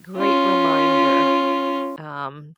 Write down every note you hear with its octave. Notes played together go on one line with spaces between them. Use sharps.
C#4 F4